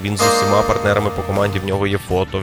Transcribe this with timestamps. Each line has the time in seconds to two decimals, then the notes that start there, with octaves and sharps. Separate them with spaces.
0.19 G#3 A#3 D4 C5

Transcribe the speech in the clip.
Він з усіма партнерами по команді в нього є фото.